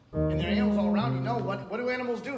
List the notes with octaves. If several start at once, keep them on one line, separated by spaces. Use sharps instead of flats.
D#2 D#3
G#3
C3